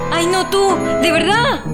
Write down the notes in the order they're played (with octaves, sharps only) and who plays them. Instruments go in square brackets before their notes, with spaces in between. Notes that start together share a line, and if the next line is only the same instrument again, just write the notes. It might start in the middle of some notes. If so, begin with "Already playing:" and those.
Already playing: [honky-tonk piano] E2 B2 A3 B4 C5 D5
C2 C3 G#3 C4 E4 D5
E5
E5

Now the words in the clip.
Ay, no tú, de verdad.